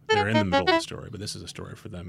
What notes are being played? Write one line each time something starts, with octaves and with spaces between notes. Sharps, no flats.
A4
G#4
D#4
C#4
F#4
E4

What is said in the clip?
They're in the middle of the story, but this is a story for them.